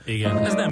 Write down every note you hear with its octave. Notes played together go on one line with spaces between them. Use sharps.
A2 F3 G#3 D#4 D#5
D#4 D#5
D4 D5